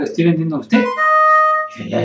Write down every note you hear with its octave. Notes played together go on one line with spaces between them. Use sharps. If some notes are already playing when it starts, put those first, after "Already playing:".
B4
C6
D#5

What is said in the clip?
le estoy vendiendo a usted. Dice, ya,